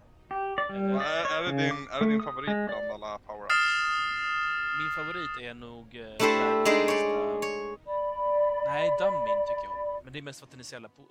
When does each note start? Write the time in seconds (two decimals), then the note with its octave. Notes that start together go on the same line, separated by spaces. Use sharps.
0.31 G4
0.58 D5
0.69 G3
1.00 D5
1.25 C#5
1.47 C#3
1.71 D6
2.01 A3
2.20 D#6
2.48 G#3
2.69 D5
3.50 D#6 F6 A6 C7 E7
6.20 A3 D4 E4 G4 A4 C5
6.65 G#3 D4 D#4 G#4 C5 D5
6.88 C#5 D5
7.42 C#5
7.86 D5 B5